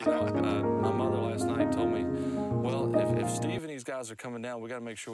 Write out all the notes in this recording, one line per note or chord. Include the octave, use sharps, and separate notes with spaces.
A#3 D#4 D#5
G#2
F3 C#4 C#5
G#2
A#3 A#4
G#2
G4
F3
F4
G#2
F3
F2
F4 F5
C#3
D#4 D#5
F2
F3 F4 F5
F2
C#3
F2
G#3
A#2
F3
A#2
G#3 D#4 D#5
A#2
F3 F4 F5
A#2